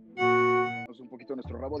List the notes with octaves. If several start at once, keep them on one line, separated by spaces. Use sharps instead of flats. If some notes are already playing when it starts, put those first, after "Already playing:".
A#2 F#4 F#5